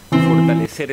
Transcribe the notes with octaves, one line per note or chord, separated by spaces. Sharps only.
E3 C4 C5